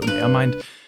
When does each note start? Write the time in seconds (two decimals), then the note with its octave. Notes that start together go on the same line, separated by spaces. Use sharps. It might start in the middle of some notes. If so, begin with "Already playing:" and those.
0.02 A#4
0.07 G2 B4